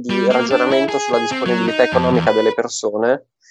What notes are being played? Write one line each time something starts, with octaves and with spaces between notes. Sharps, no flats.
G3
A#3
D4
E4
G#4
G#4
C4
F#3
D#4
F2
E2
B4